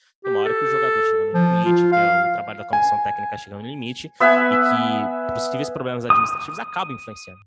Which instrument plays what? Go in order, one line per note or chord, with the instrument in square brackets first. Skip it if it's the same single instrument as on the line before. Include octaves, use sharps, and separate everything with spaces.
[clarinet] G4
A4
F3
F4
F5
[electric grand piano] G#5
[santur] B3 E5 F#5 G#5
[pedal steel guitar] D#6